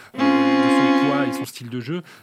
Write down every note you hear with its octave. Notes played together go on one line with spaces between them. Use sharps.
C4 C#4 F4